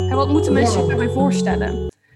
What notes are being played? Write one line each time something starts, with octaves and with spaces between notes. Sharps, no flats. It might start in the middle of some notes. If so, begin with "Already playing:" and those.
Already playing: F#2 F#4
G#4
F#2
G#4
B4
F#2 A4
F#4
G#4
C#3
A4
F#3 A4
A4
D2 G#4
F#4